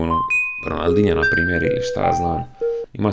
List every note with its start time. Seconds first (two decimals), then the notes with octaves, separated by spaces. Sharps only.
0.11 C6
0.30 D#7
0.87 G#4
1.22 G6
1.64 B4
2.04 G5
2.61 A#4